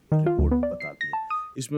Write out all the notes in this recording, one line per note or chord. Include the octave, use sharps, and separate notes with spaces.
D#3
F4
D2
B3
D5
C7
A#6
A5
D#6